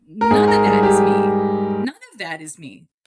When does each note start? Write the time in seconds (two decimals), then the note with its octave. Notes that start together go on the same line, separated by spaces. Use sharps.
0.21 A#4
0.31 G#2 G#4
0.48 A#4
0.66 G3 G#4
0.83 G4